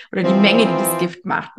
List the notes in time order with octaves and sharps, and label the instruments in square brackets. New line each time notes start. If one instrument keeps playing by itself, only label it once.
[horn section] E3 F3 C4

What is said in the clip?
oder die Menge, die das Gift macht.